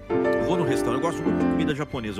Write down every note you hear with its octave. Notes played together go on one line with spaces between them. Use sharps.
C3 G3 F4 A4
A4 D5
F4 A4
F4 A4
D4 G4
F2 F3 A3 D4
C4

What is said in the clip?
Eu vou no restaurante, eu gosto muito de comida japonesa.